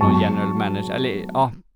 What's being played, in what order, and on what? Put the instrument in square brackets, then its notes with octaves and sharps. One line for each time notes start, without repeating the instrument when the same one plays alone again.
[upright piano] G#2 F#3 B3 A5 C#6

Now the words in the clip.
någon general manager, eller ja,